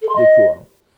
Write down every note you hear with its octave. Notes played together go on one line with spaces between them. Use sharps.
A4
C6
D#5